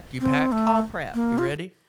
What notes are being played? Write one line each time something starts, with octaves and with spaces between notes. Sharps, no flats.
C4
A3
A#3
F4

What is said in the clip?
so you packed? all prep. We ready?